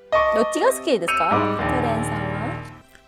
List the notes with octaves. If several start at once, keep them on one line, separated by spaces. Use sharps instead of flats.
D#5 A5 C#6 D6
E6 G6 C#7 D#7 F7
G#2 G3 D6
A#1 D#2